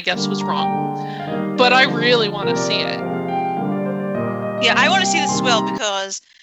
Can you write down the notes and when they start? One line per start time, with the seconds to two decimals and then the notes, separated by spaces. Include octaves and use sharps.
0.12 D3 G3 A#3
0.41 A#5
0.56 G5
0.70 D3 G#3
1.20 F5
1.27 D#3 G3 A#3 D#5
1.56 D5
1.84 D3 F3 G#3
2.42 C3 F3 A#3 A#4
2.56 D5
2.71 D#5
2.85 F5
2.99 C3 F3 G#3 F5
3.14 F5
3.28 G5
3.57 D3 G3 A#3 F5
3.72 D5
3.86 C5
4.00 D5
4.15 A#2 G3 A#3 D#5
4.42 D#5
4.58 D#5
4.71 C3 G3 A#3 F5
5.01 G5
5.15 G#5
5.29 C3 D#3 G3 A#3 C6
5.57 A#5